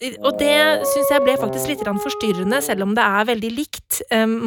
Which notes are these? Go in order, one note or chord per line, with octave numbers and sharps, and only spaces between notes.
G#2
C#5
C3
G#4
D3